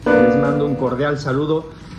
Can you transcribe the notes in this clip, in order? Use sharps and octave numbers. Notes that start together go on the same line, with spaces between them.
A#3 B3 D4 B4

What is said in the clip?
les mando un cordial saludo.